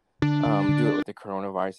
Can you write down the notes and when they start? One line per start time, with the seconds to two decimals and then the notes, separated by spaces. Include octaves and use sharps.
0.22 D3 D4
0.46 D3
0.68 D3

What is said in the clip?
um do it with the coronavirus.